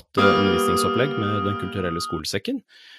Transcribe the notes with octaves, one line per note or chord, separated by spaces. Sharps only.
G3 A#3 B3 D#6 F6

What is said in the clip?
et undervisningsopplegg med Den kulturelle skolesekken.